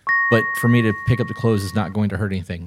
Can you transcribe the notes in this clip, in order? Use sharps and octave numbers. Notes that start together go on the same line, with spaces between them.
C#6 A#6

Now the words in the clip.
but for me to pick up the clothes is not going to hurt anything.